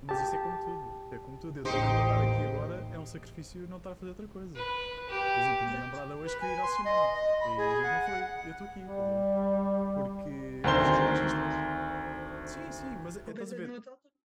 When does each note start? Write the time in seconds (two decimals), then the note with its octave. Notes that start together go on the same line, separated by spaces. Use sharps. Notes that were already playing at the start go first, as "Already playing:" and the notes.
0.09 G4 A5
1.65 A1 D#2 D#4 G4 C5
4.55 B4
5.09 G4
6.25 B4
6.41 G#5
6.62 C6
6.85 D#5
7.14 D#5
7.40 B5
7.57 G#4
7.83 F#5
8.04 F#5
8.83 G3
10.64 D2 D#3 C4 A#4 C6 G7